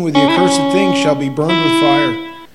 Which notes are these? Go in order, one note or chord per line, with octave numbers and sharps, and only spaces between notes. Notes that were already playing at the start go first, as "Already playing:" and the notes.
C#4
E4
C#4
E4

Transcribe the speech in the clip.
with the accursed thing shall be burned with fire.